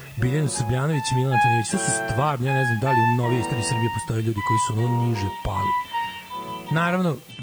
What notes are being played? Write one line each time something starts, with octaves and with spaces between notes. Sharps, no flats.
A#2 F#3 B3
G#5
A5
G#5
A2 F#3 A3 G5
G#5
A5
A2 E3 G3 B3 A#5
B5
A#2 G3 B3 A#5
A#5
B5
A#5
A2 F#3 B3 B5
A#5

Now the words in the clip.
Biljanu Srbljanović i Milan Antonijević, to su stvarno, ja ne znam da li u novoj istoriji Srbije postoje ljudi koji su ono niže pali. Naravno,